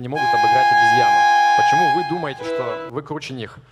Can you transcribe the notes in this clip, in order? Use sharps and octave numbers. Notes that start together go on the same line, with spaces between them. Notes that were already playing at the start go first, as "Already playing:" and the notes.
F4 G5 G#5
E4 B4